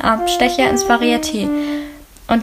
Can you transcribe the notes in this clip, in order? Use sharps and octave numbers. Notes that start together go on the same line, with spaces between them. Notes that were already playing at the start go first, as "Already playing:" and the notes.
F4
G4
D#4
D4